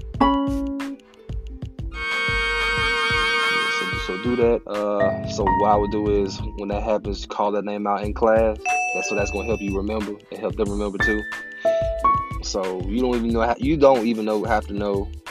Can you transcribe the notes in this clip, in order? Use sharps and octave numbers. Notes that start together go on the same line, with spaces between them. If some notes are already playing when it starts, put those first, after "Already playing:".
C#4 B5
A#4 C#6 D#6 F6 G6
F2 G#2 C3 E5
A#5
F#5 E7
D5
A6
E5
C#6